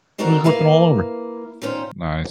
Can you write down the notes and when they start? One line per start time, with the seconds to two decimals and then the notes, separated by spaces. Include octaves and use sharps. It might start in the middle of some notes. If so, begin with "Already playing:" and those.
0.18 C4 D4 D#4 F#4 A4 A#4
0.44 A#3 E4 B4 F5
1.62 A#2 D#3 C#4 C5